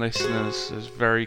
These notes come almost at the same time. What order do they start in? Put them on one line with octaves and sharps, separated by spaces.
C5 F#4 G#4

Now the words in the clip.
listeners has very